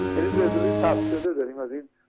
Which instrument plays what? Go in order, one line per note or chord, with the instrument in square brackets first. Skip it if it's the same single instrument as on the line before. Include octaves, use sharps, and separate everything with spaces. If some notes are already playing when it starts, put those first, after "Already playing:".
Already playing: [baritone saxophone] F#2
G#2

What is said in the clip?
یعنی زلزله ثبت شده داریم از این